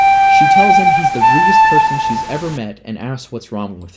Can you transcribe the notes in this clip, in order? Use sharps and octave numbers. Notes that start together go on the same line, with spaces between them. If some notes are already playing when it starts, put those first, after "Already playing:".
Already playing: G5
A5